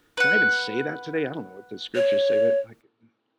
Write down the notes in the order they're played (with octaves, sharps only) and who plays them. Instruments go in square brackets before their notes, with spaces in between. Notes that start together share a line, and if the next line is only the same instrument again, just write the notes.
[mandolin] B4 F#5
[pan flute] C#5